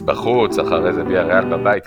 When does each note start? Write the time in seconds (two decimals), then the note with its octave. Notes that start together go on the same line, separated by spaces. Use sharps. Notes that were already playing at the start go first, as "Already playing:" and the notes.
Already playing: A2 G3
0.10 E4
0.21 D4 F#4
0.49 A2 G3 E4 G4
0.77 D4 F#4
1.05 B3 D4
1.33 B2 G3 B3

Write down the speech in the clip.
בחוץ, אחרי זה ויה ריאל בבית,